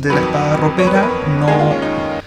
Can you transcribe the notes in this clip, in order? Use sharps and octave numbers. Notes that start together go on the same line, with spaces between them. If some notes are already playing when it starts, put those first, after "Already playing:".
F2 D#3 F#3 B4
C#5
B4
A#4
B4
D#2 D#3 G#3 G#4
F4
C#4
D#4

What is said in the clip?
de la espada ropera no...